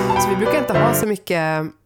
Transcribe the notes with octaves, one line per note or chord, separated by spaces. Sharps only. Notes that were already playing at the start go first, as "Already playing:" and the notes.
Already playing: C2 B2 G3 B3
A5
G5 B5
B4 D5
G2 D3 F3 C5 E5